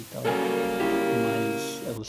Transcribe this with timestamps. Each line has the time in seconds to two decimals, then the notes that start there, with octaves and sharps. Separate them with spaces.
0.25 C#3 F#3 G3 A#3 A4 A#4 G#5
0.80 C#3 E4 G4